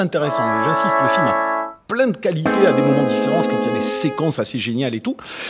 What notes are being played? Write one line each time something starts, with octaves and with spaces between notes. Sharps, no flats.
A3 C#4 E4 C#5 D5 E5
A3 B3 C4 D#4 G#4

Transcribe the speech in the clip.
intéressants, j'insiste, le film a plein de qualités à des moments différents. Je trouve qu'il y a des séquences assez géniales et tout.